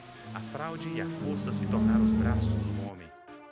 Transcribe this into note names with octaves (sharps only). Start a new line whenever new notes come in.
A2
E3
D2 G#2 D3 G3 G#3
C2 A2 F#3 G#3 A3
D#2 G#2
D#2